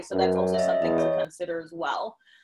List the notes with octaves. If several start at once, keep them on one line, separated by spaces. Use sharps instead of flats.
F#2 B4
C#5
E5
D#5
E2 D#5
C#5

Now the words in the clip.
So that's also something to consider as well.